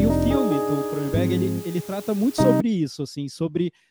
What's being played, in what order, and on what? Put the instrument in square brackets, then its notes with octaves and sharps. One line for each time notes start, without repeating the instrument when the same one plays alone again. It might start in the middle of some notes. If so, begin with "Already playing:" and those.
Already playing: [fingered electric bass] F1 F2 C3 [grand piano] D4
[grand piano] D#4
G#4
G#4
[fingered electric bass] G#2 F3 C4
[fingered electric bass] C3 G3 [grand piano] D#4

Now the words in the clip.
E o filme do Cronenberg, ele, ele trata muito sobre isso, assim, sobre,